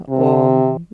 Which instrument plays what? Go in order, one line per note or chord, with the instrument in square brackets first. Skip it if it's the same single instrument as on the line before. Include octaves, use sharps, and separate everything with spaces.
[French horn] C3